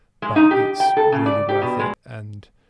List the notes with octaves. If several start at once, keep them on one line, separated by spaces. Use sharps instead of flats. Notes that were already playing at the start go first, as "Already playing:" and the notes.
G#3
D#4
G4
G5
A4
C#3
D5
G4
B2
G#3